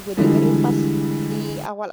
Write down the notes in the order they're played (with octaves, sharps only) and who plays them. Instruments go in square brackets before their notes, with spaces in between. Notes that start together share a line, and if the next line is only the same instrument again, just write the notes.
[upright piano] D3 E3 F3 G3 G#3